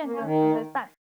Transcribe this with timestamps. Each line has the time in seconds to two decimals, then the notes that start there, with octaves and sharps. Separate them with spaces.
0.04 A#3
0.12 C#4
0.21 D#3